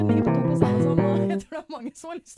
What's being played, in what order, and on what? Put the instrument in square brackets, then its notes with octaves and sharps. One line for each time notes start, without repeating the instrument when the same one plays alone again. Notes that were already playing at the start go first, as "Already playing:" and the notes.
Already playing: [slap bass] G#2
[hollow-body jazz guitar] A#3
[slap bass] C3 [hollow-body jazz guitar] E3
[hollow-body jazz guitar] E3
[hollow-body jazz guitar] G#2 [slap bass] B2
[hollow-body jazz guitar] E3
[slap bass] A#2 [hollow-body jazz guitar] G3